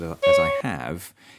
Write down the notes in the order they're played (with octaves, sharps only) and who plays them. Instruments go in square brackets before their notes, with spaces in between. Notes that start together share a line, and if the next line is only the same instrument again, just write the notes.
[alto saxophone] C#5